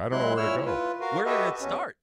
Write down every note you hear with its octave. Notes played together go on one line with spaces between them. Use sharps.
F#3 G#3 E4 C6 F#6
A#2 E4 C#5 E6 F6
F4 B4
F#4 A#4 F5
F#4 G4 A4 B4 D#5 E5
E2 C#4